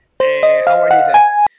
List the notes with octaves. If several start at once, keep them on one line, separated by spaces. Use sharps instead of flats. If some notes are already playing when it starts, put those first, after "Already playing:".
C5
D#5
F5
F#5
G#5